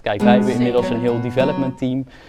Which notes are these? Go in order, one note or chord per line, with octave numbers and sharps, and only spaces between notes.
B2 G#3 D4
B2
F#3
B3
B2
F#3 B3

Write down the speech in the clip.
Kijk, wij hebben inmiddels een heel development team